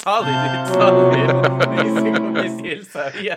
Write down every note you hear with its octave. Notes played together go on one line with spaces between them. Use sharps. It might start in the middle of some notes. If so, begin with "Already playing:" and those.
C3 F5 A5 G6
B2 F3 F#3
A3 C#4 E4